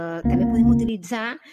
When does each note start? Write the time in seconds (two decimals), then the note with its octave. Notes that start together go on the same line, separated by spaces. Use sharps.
0.24 C#2 A#3
0.33 B3
0.42 A#3
0.63 C#2